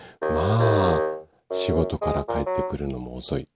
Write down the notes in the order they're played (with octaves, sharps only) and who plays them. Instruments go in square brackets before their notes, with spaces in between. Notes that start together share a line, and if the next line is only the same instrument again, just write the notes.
[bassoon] D#2
D#2
F#2
G#3
A#2
F#3